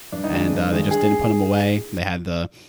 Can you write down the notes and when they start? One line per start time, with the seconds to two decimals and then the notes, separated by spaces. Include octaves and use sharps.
0.12 G2 D4
0.24 D#4
0.32 D#3 G#3 D4
0.53 G2
0.72 D#3 G#3
0.91 G#4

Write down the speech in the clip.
and uh, they just didn't put them away. They had the